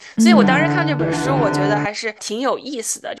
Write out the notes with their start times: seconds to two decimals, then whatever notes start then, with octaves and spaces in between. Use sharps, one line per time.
0.31 E3
0.43 D3
0.99 E3
1.12 D3
1.24 C3
1.37 D3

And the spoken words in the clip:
所以我当时看这本书，我觉得还是挺有意思的。